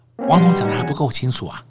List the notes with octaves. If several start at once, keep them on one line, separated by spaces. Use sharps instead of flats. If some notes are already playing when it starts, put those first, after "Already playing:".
A#3 C4 C#4
G2 B2 C6
G3
C#4 D#4 F#4
E2 G#5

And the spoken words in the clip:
王彤讲的还不够清楚啊。